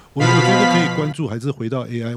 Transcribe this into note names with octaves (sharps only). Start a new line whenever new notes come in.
B2 F3 F5 B5 B6